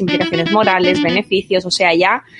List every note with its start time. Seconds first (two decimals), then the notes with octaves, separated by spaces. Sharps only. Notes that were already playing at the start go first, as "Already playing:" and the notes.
0.09 D4
0.21 E4
0.33 F#4
0.46 E4
0.64 F#4
0.84 D4
0.96 D4
1.08 B3